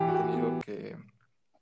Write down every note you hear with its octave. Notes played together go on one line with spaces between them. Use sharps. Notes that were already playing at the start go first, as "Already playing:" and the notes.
Already playing: E3 G4
F#4
G4
B3